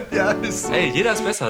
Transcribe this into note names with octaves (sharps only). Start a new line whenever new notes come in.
A2 F#3 D4
A3 F#4 A4
A3 F#4 A4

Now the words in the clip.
Ja, ist so. Ey, jeder ist besser.